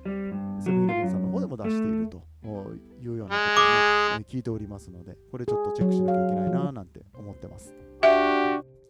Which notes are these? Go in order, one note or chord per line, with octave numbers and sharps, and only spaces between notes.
G3
G2
F#3
F4
F#2
A3
G#3
G#4 D6
G#4
F#3
F5
F3
D4 F#4 G4 E5